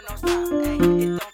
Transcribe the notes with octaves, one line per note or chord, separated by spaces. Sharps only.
F4
D4
F3